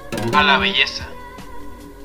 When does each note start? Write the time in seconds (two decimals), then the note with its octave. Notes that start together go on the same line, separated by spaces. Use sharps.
0.12 E2
0.17 G#2
0.22 A#2
0.28 G2
0.33 G3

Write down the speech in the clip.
a la belleza.